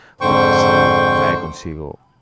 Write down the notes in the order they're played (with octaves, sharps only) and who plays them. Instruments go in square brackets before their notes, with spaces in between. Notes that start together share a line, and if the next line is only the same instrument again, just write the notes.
[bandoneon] F2 G#2 D3 C5 G5 C#6